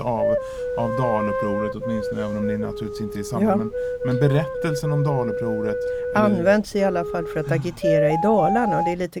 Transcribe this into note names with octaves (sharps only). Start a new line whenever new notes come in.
D5
C5
B4
C5
C5
B4
B4
C5
B4
B4
G#4
G#4
B4
B4
C5
B4
B4
G#4
D5
G#5
G5
G5
G#5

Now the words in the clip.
av, av Dalupproret åtminstone, även om det naturligtvis inte är samma. Ja. Men, men berättelsen om Dalupproret Används i alla fall för att agitera i Dalarna och det är lite